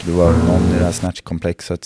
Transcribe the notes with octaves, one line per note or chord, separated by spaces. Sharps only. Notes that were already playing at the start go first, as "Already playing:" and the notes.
E2 A#2